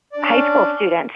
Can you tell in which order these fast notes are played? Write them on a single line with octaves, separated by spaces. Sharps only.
D5 D4 C#4